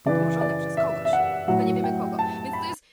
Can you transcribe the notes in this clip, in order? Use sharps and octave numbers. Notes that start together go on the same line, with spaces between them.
C#3 E3 D5
D5
E5
E5
F#5
A2 F#3 F#5
G5
A5
B5